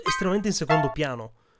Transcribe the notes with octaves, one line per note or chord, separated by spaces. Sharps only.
C6 D#6 G6 B6 C#7
E5 F5 A5 C#6 F6 A6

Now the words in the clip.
estremamente in secondo piano.